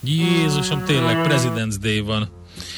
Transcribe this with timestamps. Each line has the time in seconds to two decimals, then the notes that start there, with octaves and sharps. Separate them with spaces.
0.20 F#3
0.93 E3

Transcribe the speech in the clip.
Jézusom, tényleg, President's Day van.